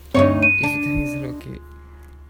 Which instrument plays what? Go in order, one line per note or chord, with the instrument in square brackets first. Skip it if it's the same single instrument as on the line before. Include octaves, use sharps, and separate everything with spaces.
[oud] D2 D#4 C#5 [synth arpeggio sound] G2 C4
[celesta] D#7
[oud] D4